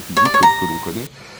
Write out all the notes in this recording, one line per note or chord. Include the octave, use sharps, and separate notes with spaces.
C#5
D5
C#5
A#5